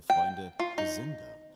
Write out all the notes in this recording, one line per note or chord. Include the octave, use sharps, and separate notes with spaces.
G5
F4
D#4